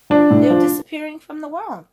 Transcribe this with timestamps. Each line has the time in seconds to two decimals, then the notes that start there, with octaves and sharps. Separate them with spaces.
0.10 F3 D4
0.31 A2
0.50 F3